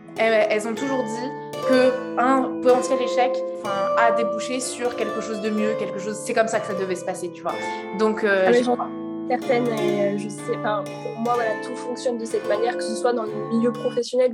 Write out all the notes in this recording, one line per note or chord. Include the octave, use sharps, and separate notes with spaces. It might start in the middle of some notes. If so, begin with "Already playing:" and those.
Already playing: A2 E3 G#3 B3
G#4
D2 D3 G#3 A4
D5
C5
A2 E3 A3 E4 B4
C3 G#3 B3 F4 C5
G#2 E3 B3 D5
G#2 G#3 D4 F4 E5
D5
C5
D5
E5
E5
D5
E2 D3 A3 C5
C3 E3 G#3 D5
C5
B4
A2 G#3 C4 F4 A4
A2 E3 B3
D3 G#3 D4 F4 G#4
G#4
F4
G#4
D3 G#3 D4
G#4
G#4
D3 G#3 C4 E4 A4
A2 F3 A3 D4 F4 B4
C5
B4
D3 A3 C4
B4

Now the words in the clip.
elles, ont toujours dit que un potentiel échec enfin, a débouché sur quelque chose de mieux, quelque chose. C'est comme ça que ça devait se passer, tu vois. Donc, euh, ah, et euh, je sais, pour moi, voilà, tout fonctionne de cette manière, que ce soit dans le milieu professionnel